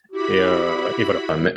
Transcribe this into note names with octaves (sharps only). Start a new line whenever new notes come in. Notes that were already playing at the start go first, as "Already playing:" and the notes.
E4 F#4 G4 B5